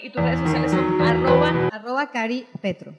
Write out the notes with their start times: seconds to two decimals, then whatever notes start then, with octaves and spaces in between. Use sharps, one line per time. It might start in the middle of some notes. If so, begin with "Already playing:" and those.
0.17 E2
0.45 D#3
0.72 F#3
1.00 E2
1.27 E2 B4
1.54 B2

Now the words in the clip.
Y tus redes sociales son arroba. Arroba Cari Petro.